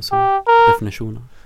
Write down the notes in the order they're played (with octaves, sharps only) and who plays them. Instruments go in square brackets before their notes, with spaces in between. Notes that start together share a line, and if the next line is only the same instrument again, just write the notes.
[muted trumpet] G4
A#4